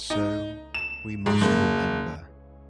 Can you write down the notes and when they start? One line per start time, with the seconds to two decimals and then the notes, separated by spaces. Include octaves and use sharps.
0.10 D#4
0.74 E7
1.26 G#2
1.41 F#1